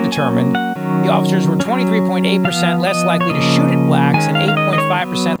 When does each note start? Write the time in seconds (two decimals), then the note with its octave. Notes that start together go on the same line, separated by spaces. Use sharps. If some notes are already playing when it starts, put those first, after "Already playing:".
Already playing: F#3 A#3 C#4
0.12 G#5
0.55 F#5
0.76 D#3 F#3 C#4
1.60 C#4
1.65 F#3
2.45 F3 B3 F5
2.87 D#5
3.21 C#5
3.29 C#3 F3 A#3 C#4 D#5
4.14 D#3 G#3 C#4 G#5
4.35 F5
4.48 F5
4.57 D#5
4.73 D#5
4.78 C#5
5.00 F#3 B3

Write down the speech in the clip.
determined the officers were 23.8% less likely to shoot at blacks and 8.5%